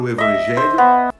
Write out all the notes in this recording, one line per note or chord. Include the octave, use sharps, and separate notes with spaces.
D#5 E5
C5
B3